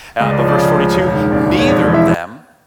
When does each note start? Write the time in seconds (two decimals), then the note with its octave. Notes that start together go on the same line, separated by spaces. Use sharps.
0.20 C#2 D#5
0.30 D5
0.39 F3 C#5
0.49 D5
0.57 C#3
0.76 C#2
0.94 E1 C#5
1.13 D#3
1.32 D#2 D5
1.50 E1
1.59 C#5
1.68 F2 D5
1.87 E3
1.94 E5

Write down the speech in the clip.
Uh, but verse 42 neither of them